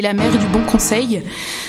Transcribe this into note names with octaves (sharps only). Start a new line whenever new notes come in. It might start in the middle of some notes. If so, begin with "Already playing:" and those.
E2 G#2 D3 D#3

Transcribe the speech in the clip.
la mère du bon conseil.